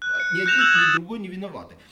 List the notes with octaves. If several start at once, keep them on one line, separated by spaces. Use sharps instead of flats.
F#6
C#7
F#6 G6 A#6 E7 F7
E6 F#6 G#6 F#7
D#6 A6